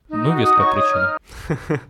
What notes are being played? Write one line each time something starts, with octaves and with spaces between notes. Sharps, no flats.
D#4
F#4
D#4 D#6
C#5 C#6
D#4 D#6
D#4 F6